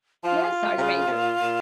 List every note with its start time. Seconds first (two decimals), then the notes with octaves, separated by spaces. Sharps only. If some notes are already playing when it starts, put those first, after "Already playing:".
0.24 F3 F4
0.78 C3
0.82 C#3
1.07 C3
1.12 A#2
1.42 A#2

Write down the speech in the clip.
Yes, Sergeant Major.